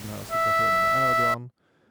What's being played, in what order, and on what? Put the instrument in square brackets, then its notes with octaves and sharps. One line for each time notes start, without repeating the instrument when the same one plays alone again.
[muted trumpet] E5